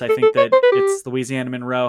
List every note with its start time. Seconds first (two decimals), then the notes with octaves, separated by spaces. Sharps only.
0.09 A4
0.23 A4
0.37 C#5
0.52 C5
0.63 B4
0.72 G4